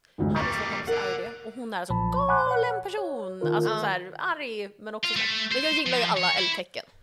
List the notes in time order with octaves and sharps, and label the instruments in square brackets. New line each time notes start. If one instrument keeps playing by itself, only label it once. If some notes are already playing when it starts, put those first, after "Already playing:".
[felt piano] A1 D2 G#2
[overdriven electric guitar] G3 A#3 [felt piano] C#6 A6
[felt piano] A#4 [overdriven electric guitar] D5 F#5
[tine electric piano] B1 A#2 F3 A5 B5
F#5 G#5 A5 B5 D6 F#6
C#5 F#5
C#5
D#3 F4 A#4
[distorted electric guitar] F4
A3
C5
F3
C#5
E4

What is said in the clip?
Harrys vår kompis är ju det, och hon är alltså galen person. Alltså Ja. så här arg, men också snäll. Men jag gillar ju alla eldtecken.